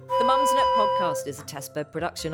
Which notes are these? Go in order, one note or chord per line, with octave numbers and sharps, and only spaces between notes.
C5 B5